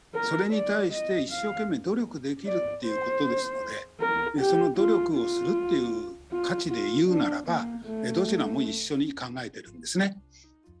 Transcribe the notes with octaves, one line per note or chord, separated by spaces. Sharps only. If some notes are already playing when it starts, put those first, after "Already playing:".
A#4
D5
D#5
F5
D5
C5
A#4
G4
F4
F4
F4
F4
D4
A#3
A3